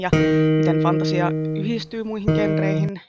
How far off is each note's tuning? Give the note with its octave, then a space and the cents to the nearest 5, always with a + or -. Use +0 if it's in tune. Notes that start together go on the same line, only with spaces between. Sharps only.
D#3 +10
D#3 +15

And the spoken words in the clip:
ja miten fantasia yhdistyy muihin genreihin